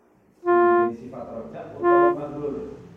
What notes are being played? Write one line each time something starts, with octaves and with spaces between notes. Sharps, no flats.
F4
F4